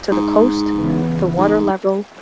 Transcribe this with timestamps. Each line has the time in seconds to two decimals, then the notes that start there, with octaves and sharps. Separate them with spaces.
0.12 G#2
0.74 E2 C#3 E3 B3
1.38 G#2